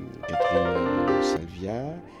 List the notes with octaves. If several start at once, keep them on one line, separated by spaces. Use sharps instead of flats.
D5
F5
C5
D5
C5
A#4
C4
D4
F4
G4